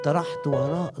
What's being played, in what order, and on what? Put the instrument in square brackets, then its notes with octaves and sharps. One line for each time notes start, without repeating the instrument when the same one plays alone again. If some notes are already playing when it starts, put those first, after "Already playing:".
Already playing: [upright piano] B4
C#5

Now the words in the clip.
طرحت وراء